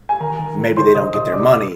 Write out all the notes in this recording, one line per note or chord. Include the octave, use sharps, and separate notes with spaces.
G#5
D#3 A#4 A#5
D#3
D#3
D3 C5 C6
C3 D#5 D#6
A#2 D#5 D#6
C3 D5 D6